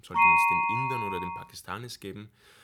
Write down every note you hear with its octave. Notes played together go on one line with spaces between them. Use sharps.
A#5 C#6 C7 D#7